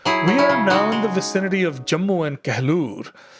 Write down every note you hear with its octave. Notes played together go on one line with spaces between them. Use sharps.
F#3 E4 G#4
F#3
C#4 E4
C#3
G#3 D#4 F#4
G#3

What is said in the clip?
we are now in the vicinity of Jammu and Kehlur,